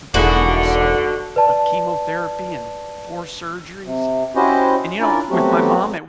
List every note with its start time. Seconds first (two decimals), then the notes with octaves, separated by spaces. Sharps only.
0.14 E1 D3 D#3 E4 F#4 G#4
1.36 B4 D5 A5
3.84 C3
4.36 C#4 E4 F#4 G4 C5 D#5
5.00 C#4 D4 E4 F4 A#4 D5
5.30 F#3 A3 B3 C4 F#4 G4